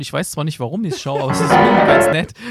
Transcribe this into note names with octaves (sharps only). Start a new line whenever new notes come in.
F#2
G#1 B3 F4 A#4 F#5 G5
A1 D4 D#5
F4 A4 C#5 E5